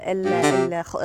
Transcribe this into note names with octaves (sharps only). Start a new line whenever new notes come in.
G2 G4
A#2
D3
C3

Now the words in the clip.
ال ال